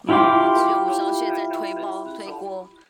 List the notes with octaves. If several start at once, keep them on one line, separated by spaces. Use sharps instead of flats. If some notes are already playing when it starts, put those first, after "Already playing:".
E4 F4 G4 C6 D6